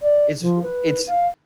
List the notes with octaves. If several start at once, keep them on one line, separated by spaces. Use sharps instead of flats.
D5
F3
B4
F5